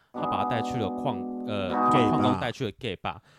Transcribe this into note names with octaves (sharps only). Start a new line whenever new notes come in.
B2 G#3 D4 G#4
B2 G#3 D#4 F#4